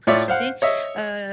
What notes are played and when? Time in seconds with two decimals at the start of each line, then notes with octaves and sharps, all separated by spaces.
0.07 A2 F4 C#5 D5 E5
0.28 C5 F5 F#5
0.62 C#5 D#5 E5